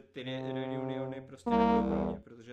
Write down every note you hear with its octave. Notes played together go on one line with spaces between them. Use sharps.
C3
C2 A#3
E2